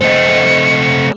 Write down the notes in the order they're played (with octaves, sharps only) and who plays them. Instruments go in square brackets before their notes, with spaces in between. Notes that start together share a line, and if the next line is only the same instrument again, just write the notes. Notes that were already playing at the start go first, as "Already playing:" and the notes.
[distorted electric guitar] A3 C4 [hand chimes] C5 D#5 [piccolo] C#7